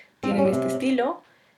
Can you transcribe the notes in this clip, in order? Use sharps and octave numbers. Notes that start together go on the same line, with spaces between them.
C4
F3
C#4
G3
C3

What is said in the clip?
tienen este estilo.